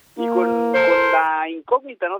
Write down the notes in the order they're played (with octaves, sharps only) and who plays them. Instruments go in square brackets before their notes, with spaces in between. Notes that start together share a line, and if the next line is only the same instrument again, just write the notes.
[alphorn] A#3
[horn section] A4 A#4 C5